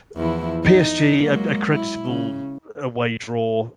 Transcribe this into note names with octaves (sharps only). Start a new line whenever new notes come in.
E2 F3 E4
D#4
F#3 G#3 A#3
E4
C#3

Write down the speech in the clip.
PSG a, a creditable away draw.